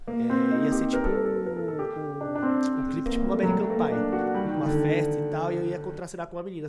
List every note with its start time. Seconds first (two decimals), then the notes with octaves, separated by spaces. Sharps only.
0.08 A#3
0.30 C4
0.51 D#4
0.72 G4
0.93 A#4
1.04 A4
1.15 A#4
1.25 A4
1.36 A4
1.46 A#4
1.57 A4
1.68 A4
1.79 G4
2.21 D4
2.36 D4
2.43 C4
3.06 A#3
3.22 G3
3.28 A3
3.43 F#3
3.49 G3
3.59 A3
3.70 A#3
3.80 A#3
3.92 D4
4.13 F#4
4.34 G3
4.45 D#3
4.55 D#3
4.66 D3